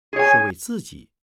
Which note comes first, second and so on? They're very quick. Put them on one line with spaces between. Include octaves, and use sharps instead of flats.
G#4 C#5 G#5